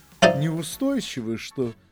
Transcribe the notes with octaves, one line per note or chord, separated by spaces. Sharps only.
F3 D#4 E4 C5 D5 D#5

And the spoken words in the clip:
неустойчивы, что,